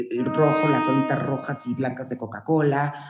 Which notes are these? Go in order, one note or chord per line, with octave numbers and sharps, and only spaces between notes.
D#4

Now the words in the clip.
el rojo, las olitas rojas y blancas de Coca-Cola,